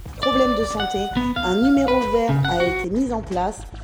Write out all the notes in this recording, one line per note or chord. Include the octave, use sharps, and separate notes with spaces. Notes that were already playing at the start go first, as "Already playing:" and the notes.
D5
F#5
B3
F5
B4
C#3
F#5
F#4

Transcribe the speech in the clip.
problèmes de santé, un numéro vert a été mis en place,